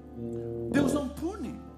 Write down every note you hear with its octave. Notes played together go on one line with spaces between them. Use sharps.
A#2
E1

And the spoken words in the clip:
Deus não pune